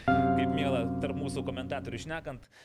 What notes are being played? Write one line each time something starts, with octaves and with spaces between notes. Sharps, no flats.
F#2 C3 F5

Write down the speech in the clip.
Kaip mėla tarp mūsų komentatorių išnekant.